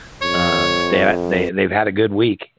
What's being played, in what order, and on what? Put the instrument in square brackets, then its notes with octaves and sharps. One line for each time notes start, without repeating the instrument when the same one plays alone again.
[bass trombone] F2 [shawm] C#5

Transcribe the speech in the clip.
Um, they they they've had a good week.